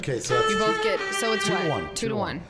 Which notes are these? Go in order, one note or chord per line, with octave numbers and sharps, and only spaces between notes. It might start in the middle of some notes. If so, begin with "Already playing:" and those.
A4
G4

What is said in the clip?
okay. So that's You both get- so it's two what? to one. Two to one.